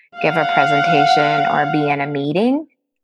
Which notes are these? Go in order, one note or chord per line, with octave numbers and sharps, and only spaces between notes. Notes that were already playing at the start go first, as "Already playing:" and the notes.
F5 F#5